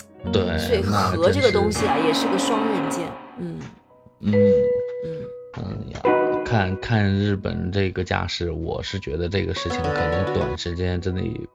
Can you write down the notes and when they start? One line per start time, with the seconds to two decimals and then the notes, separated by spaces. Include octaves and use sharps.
0.24 F2 F#3 A#3 A#4
1.03 G#2
1.39 G#2 C7
1.76 A#2 C#3
4.33 B4
6.05 D#4 F#4 B4
9.56 C#5
9.70 B3
9.84 D3
9.98 B4
10.12 C#5
10.27 F#4
10.41 B4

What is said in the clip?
对，所以核这个东西啊，也是个双刃剑。嗯嗯嗯，嗯呀，看看日本这个架势，我是觉得这个事情可能短时间之内